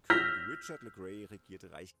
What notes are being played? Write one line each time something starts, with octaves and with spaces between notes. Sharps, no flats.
E6 F6 G6 A#6 B6